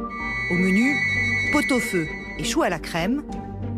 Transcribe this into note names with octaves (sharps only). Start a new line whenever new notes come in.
B6 C#7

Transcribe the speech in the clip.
Au menu, pot-au-feu et chou à la crème,